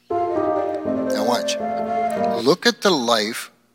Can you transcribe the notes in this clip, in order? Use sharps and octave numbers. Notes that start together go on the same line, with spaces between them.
F4 A4 F5
D#5
D#4 G4
D5
D#5
A3 C4 D#5
D5
C5
D#5
D5
A3 F5
A3
F5
A3
D#5
G3 A#3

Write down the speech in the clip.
Now watch. Look at the life